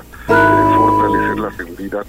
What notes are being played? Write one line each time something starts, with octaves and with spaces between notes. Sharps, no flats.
G#1 E4 A#4 E5 B5 F6 F#6